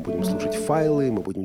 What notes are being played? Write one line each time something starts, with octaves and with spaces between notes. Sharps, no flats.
A3
F#3
D4
A3